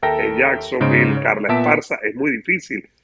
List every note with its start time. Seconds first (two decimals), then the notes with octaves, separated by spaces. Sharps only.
0.02 D#2 A4 A#4 E5 G5 A#6
0.80 G#2 C#3 D#4 C5 D7
1.17 C#5
1.49 A#2 B3 E5 A5 B6 D7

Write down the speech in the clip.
en Jacksonville, Carla Esparza, es muy difícil